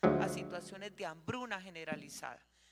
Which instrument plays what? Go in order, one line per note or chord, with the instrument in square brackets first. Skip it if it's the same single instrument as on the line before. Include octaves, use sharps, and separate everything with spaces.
[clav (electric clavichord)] D2 F3 F#3 G#3